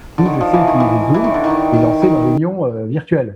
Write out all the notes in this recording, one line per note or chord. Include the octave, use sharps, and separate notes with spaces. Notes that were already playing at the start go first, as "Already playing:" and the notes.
D3
D#3
F3
E3
D#3
E3
E3
D#3
D3
D#3
D#3
D#3